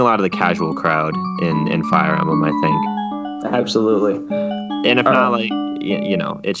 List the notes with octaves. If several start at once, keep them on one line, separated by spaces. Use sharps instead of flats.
G#3 D6
C#6
C#4
C#6
F#3 C#6
D6
C#6
A3 D4 B5
D6
F#3 C#6
B5
A3 D4 C#6
B5
B5
G#3 A5
F#5
G#5
D4
F#5
G#3
D4
G#3 D5
F#5
D4 G#5
F#5
G#3 F5
D4 F#5
G#3 D5